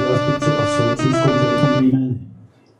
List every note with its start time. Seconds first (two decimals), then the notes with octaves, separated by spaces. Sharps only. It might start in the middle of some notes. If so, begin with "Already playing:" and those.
Already playing: D4
0.42 D4
0.99 D#4
1.13 E4
1.28 D4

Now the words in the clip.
zástupců a soudců s konkrétními jmény.